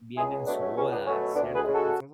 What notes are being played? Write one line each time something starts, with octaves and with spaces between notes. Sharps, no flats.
C#2 E4 G#4
C#4
B2 F#3 A3 B3 D4
C#4
C#2 C#4
B3 D4
B2 F#3 A3 C#4
C#4
D2 B3 D4
G#4 B4
C#3 G#3
F#4 A4